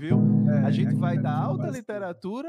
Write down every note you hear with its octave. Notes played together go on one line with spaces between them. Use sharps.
A#2 D3 D#3 G#3 B3